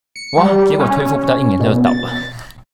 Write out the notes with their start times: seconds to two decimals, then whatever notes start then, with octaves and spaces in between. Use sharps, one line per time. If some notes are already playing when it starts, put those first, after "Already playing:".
0.16 C#7
0.37 G3
0.79 C#4
1.59 B2
1.86 A6